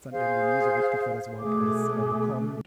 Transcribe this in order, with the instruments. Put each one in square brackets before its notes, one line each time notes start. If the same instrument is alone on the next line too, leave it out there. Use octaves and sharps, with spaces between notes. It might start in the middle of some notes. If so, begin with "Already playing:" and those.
[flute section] G#4 C5 F5
[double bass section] B2 A3 [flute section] G#4 D6